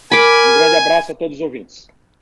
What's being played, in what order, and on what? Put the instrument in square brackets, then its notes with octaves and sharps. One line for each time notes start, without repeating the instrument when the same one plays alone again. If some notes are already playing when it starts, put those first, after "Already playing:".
[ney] A#4 [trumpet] G#5 [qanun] B5 D6